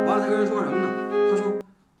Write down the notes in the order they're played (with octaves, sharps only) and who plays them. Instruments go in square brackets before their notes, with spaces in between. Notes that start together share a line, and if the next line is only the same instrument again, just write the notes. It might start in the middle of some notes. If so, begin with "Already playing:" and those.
Already playing: [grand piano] G#3 C4
[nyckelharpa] G#4
F#4
G#4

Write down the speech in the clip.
完了，他跟人说什么呢？他说